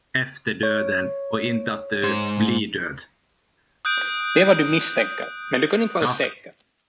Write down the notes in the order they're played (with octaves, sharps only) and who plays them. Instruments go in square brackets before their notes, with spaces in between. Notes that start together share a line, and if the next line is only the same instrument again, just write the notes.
[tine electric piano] C#5
[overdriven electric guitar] G#2 C5
[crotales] D#6 F#6 G6 D7